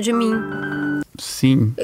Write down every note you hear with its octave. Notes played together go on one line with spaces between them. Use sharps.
G3 E6
D2 G6
D2 F#6
G6
D3 F#6
F#6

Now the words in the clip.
de mim. Sim.